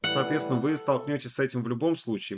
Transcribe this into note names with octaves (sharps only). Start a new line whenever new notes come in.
A2 E3 G3 F#5
A4